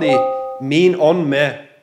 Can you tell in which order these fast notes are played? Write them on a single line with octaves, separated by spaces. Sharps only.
C5 G5 D#6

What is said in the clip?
de min ånd med